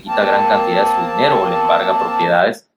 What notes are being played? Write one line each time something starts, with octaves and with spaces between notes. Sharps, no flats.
A#3 C4 A5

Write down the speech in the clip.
quita gran cantidad de su dinero o le embarga propiedades